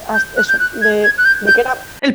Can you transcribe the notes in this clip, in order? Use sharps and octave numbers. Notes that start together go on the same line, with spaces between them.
G6
F#6
G6
F#6
G#6
G#6
F#6
G6
G6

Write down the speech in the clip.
eso, de, que era... El